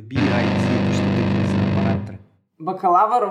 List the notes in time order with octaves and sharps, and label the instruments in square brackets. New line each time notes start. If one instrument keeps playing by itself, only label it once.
[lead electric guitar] G2 B2